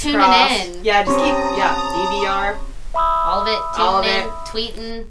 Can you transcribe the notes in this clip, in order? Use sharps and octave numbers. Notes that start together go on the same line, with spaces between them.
C4 C#4 G4 C#5 A5 A#5 C6 D#6
E5 B5 D#6 E6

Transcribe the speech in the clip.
keep tuning crossed. in. Yeah, just keep. Yeah, DVR. All of it. Tuning All of in. it. Tweeting.